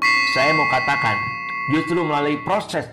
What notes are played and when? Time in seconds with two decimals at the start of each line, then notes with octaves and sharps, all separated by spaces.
0.02 C#6 B6 C7 E7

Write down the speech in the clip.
Saya mau katakan, justru melalui proses